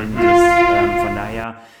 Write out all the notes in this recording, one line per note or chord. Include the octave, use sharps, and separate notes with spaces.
F4